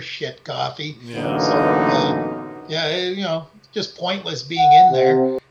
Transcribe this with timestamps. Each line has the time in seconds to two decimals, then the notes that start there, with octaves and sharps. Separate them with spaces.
1.15 A1 F#2 D3 A#3 B3 D#4
4.58 F#5
4.89 C3